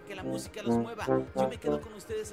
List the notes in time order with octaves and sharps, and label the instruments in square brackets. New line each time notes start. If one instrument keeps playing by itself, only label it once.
[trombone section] C2 C3
A#2
C2 C3
C2 C3
D2 D3